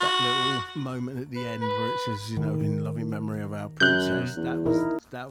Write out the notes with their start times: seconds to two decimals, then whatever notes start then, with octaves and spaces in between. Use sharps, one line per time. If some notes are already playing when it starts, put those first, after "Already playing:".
0.01 F#4
1.36 B4
1.61 B4
2.37 D#3
3.80 F#2 F#6 G6
4.36 E2
4.66 D#4 E4 A#4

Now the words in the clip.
that little moment at the end where it says, you know, in loving memory of our princess. That was that